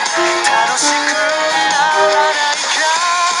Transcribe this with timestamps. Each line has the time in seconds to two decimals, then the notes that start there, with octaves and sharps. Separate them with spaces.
0.13 F4 E5
0.44 C#5 G#5
0.82 D4 A4
1.12 D#5
1.53 G#5
1.93 G4 D#5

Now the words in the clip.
楽しくならないか。